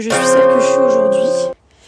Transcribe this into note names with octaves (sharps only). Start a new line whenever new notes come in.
C#3 F3 C4